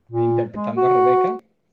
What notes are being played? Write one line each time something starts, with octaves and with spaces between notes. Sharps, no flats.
A#2
G#3
F#4